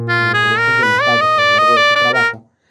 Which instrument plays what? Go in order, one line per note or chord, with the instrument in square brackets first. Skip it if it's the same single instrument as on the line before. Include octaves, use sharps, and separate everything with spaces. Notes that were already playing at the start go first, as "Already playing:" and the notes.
Already playing: [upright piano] A#2
[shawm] F4
G#4
A#4
B4
D5
D#5
D5
D#5
D5
D5
A#4